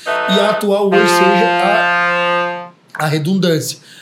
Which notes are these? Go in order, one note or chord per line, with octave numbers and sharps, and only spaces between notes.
F#3 A3 D#4 B4 E5
F3